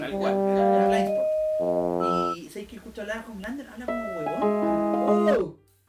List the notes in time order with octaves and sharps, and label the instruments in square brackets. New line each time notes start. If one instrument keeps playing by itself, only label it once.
[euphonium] G3
[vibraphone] F5
D#5
[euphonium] F2
[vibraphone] E6
[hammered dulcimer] E5
G#5
G#3
E3
F5
G#3